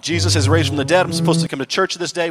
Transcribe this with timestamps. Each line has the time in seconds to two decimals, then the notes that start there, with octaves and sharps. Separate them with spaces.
0.11 G2
0.41 C#3
1.06 E3